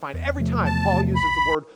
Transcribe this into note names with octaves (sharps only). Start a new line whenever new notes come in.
E2
C3 F3 A3
E2 A5
C3 F3 A3
B1 B5